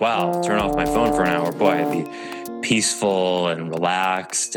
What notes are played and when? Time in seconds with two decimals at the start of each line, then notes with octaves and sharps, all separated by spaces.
0.15 F3
0.63 D3
1.60 D3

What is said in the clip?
wow, turn off my phone for an hour. Boy, I'd be peaceful and relaxed